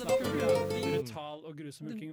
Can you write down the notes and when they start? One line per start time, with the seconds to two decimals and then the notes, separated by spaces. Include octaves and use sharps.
0.09 C5
0.24 G2 D3 F3 D5
0.40 C5
0.49 A4
0.55 A#4
0.70 A4
0.83 A4